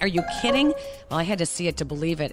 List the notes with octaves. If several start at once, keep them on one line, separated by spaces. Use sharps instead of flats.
F5
G#5
G#5
C#5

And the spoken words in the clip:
Are you kidding? Well, I had to see it to believe it.